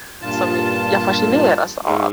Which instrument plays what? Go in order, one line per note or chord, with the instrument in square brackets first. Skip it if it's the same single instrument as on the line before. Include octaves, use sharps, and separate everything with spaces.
[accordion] G2 A#2 F4 A5